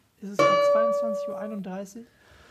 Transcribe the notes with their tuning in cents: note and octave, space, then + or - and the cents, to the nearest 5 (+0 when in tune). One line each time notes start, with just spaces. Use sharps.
D5 -40